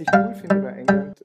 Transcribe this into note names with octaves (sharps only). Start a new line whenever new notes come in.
G5
G3 F5
G3
G3 G5